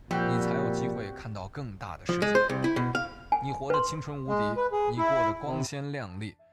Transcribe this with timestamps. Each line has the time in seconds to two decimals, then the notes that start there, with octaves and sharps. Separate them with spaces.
0.11 A#2 F3 G3 C4 F#4 G5
2.09 F3
2.22 G#3
2.35 C5
2.49 C2
2.64 E4
2.76 B2
2.95 F5
3.32 G#5
3.70 B4 C6
4.28 G#3
4.57 B4
4.72 G#4
4.98 E4
5.45 C3